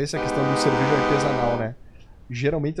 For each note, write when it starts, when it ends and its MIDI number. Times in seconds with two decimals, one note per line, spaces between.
0.16 1.62 44
0.16 1.62 59
0.16 1.62 63
0.16 1.62 67
0.16 1.62 78